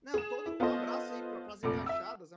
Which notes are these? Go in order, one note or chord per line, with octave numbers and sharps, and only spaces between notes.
G#4 E7
E4
B3 F4 A4 C5 D#5
F1 A#1 A3 D6
E5 E6